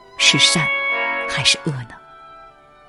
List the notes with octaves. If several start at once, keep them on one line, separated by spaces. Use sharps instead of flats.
A#3 C#4 E4 C#5
A#3 C#4 E4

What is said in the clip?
是善。还是恶呢？